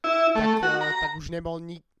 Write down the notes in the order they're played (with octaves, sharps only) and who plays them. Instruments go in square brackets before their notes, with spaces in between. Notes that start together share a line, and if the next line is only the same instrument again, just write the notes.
[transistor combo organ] E4
A3
F#4
A#5